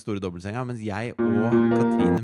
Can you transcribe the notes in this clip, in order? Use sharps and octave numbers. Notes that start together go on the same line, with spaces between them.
A#2
A#2
A#3
F2